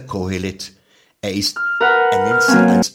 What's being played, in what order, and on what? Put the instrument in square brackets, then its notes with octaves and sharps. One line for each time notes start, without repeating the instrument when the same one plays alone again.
[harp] F6
A#4 B4 F#5
F6
F#3 A#3 C4 C#4